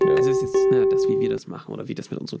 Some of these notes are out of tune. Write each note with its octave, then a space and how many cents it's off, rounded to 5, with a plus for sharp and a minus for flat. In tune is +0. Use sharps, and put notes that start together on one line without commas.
G4 -30
G4 -20